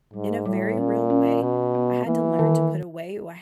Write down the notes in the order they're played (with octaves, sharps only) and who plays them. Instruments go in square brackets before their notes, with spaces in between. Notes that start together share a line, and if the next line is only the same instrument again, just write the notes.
[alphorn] G#2 [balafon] G3
[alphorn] A2 [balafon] G3
[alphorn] A#2 [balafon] C#4
[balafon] C#4
[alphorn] B2 [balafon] B3
[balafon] B3
[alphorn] E3 [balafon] A#3
[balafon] D#3